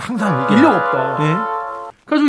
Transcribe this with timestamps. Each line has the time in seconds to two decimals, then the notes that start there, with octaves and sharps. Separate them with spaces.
0.18 C#4 F4 G#4 B4 D5
0.93 C#4 F4 A4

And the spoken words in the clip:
항상 이게 인력 없다. 예. 그래가지고